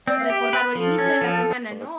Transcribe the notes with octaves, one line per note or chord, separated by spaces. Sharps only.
C4 D5
F5
E5
G4
E5
B4
F3 A4
C#4
F3